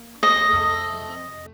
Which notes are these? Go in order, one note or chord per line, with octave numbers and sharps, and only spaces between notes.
D#5